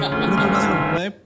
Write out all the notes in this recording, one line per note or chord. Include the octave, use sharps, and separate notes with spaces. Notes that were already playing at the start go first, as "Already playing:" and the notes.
Already playing: D2 C#3 F3 D#6 F6
D2
G1 F6
E6
D#3